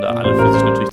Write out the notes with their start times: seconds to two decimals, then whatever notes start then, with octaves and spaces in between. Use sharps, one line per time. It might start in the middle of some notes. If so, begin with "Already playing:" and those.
Already playing: D5
0.09 A#2
0.24 A1 C5
0.38 A1 A#4
0.54 G3 C5